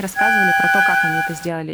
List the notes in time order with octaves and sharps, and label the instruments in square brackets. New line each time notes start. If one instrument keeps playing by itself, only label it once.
[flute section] G5 F#6 G#6